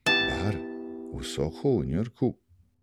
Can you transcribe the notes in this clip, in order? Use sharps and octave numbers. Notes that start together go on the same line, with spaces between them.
B3 E4 G4 A5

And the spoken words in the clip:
bar u Soho u Njurku,